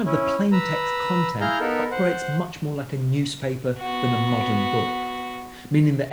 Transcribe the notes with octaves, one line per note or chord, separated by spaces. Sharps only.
C#4 E4
B4 A#5 E6
E4 G#4 F5 A#5 F6 G6
B3 D#4 A4 A#4
C5 F#5
B3 F#4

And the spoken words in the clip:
of the plain text content operates much more like a newspaper than a modern book, meaning that